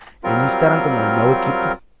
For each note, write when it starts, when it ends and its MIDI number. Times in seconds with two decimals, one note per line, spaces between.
0.24 1.72 54
0.24 1.72 55
0.24 1.72 60
0.24 1.72 65
0.24 1.72 70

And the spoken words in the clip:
en- Instagram como el nuevo equipo.